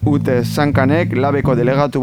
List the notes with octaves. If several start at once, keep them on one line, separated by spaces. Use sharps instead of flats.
A2 E3 A3
A2 F3 G#3
D3 F#3 A#3 C#4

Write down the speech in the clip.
Ute Zankanek labeko delegatu